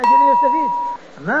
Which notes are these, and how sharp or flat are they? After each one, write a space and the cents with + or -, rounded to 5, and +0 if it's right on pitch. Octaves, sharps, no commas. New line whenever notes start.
B5 -45